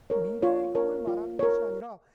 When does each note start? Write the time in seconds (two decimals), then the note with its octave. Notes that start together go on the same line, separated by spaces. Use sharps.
0.10 A#4 C#5
0.42 F4 C#5
0.75 A#4 C#5
1.07 F4
1.39 A#4 C#5